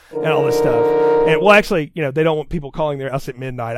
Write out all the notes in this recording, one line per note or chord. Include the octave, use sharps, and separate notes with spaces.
D3 F3 D#4 A#4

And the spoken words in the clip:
and all this stuff. And well, actually, you know, they don't want people calling their house at midnight.